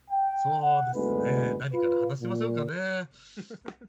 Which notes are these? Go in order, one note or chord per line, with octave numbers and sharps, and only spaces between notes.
G5
F#5
F#1 D2 D3 G#3 B3 B4
F4 B4
A#2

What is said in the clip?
そうですね。何から話しましょうかね。